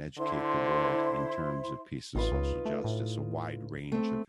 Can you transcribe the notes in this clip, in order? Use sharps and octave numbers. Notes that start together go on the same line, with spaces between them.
D3 E4 C5 C6
A1 D#4 F4 B4
C#2
A3
A2
A3 C4